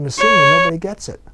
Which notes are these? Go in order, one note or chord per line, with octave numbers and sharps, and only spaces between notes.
C#5